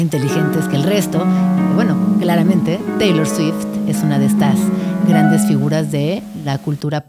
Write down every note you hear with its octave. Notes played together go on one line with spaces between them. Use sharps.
A4
G#4
F#3 D#4 F#4
D#2
D#2
D#3
F#3
D#2
A2 D#4
A2
G#3
G#3
A2
A2
G#4
G#3 D#4 F#4
D#2 A4 C#5
D#2 B4 D#5
D#3
G#3
D#2
G#3
F#2
F#2
E3
G#3
F#5
E5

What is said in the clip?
inteligentes que el resto, y que bueno, claramente Taylor Swift es una de estas grandes figuras de la cultura